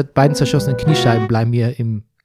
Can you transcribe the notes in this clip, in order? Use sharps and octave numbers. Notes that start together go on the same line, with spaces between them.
A#3 C4 B4
A#1 G3
B2 G#3 F4 F#4